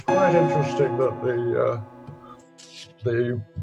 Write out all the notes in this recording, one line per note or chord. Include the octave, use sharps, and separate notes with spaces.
B2 C#4 F4 G#5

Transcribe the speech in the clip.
quite interesting that the uh, the